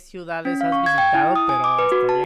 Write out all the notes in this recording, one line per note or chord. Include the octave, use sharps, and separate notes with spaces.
C#4
F5
C#6
G#6
G5
E4
D#6
G#5
D6
B4
F#4
A5